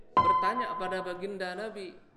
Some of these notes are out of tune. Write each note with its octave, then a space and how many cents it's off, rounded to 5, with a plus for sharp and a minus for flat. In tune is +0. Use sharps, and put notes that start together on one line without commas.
C6 -45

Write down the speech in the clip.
bertanya pada baginda Nabi,